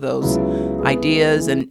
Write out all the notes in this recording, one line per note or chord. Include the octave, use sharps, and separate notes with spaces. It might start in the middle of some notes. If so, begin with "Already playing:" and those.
C#2 C#3 F#3 B3 E4
C#3 G#3 B3 E4 G#4
E3 G#3 E4